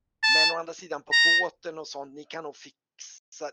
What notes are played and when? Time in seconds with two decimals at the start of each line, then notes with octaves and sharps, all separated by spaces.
0.23 A5
1.12 A#5